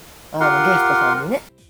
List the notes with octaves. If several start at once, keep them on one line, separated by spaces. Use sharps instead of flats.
F4 G4 A#4 F#5 C6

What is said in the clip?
あの、ゲストさんにね、